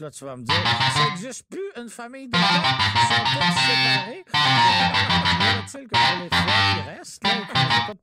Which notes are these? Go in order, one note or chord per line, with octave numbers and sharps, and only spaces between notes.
G2
A#2
C3
D3
F3
G3
F3
C3
G2
A#2
A#2
C3
F3
C3
D3
C3
A#2
G2
F2
G2
F2
F2
G2
A#2
C3
F2
G2
G3
C3
A#2